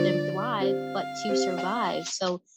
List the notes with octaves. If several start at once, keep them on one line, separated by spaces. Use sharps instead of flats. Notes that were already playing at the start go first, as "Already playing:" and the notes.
Already playing: D3 G3 D4 F4 C5 D5
C4 G4 C5 F5
C4 G4 C5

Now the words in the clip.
them thrive but to survive. So